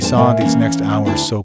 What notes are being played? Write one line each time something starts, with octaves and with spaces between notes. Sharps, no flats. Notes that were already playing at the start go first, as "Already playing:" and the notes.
F2 A#3 D4 B4 A5
A2 A3 A#4 E5 G#5
E3 A#3 C#4
D2 D4 E4 A5